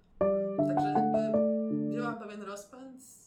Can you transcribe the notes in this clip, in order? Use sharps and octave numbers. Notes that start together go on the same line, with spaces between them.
G3 D5
D3 E5
F#5
A3 F#5
E5
A3 D5
D3